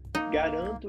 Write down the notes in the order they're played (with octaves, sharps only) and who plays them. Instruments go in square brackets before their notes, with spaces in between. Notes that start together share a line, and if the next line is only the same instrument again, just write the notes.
[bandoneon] A#3 [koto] D#4